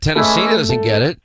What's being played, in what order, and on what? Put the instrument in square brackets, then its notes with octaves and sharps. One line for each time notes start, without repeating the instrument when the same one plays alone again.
[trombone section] E3 G#3 C#4 E4 [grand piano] A3 A4
[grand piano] A3 A4